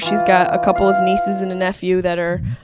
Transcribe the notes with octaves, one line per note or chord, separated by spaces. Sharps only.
E3 F4
F5